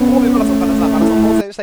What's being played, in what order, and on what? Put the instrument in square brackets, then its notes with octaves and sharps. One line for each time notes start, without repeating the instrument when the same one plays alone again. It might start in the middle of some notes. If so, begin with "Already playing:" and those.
Already playing: [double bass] B3 [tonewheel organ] C#4
[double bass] A3
[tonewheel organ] E4